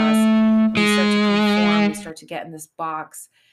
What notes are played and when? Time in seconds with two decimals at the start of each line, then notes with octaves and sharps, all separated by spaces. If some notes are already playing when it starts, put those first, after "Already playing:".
Already playing: A3
0.77 G#3